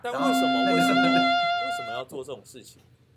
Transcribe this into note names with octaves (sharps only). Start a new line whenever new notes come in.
C4 F5